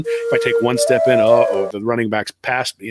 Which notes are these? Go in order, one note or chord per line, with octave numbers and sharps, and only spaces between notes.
A#4
D5
E5
D5
C#5
B4
G4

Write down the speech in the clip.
If I take one step in, oh, the running backs passed me.